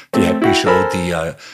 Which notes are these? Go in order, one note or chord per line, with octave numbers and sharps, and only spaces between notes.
A3 C4
E4 F#4 G5
A4 A#4 C5 G#5 B5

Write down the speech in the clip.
die Happy Show, die ja